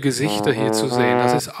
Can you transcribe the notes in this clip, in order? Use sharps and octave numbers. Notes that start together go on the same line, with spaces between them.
G#2
A2
B2